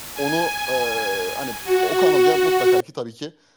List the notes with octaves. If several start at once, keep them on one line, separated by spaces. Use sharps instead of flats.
G#5
F#4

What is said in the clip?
onu e, hani Okan Hoca mutlaka ki tabii ki